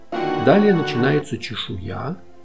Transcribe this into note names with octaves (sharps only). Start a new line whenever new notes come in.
D3 D#3 A#3 F4 F#4 F#5